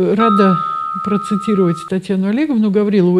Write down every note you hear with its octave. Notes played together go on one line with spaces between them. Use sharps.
D#6 E6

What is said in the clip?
рада процитировать Татьяну Олеговну Гаврилову.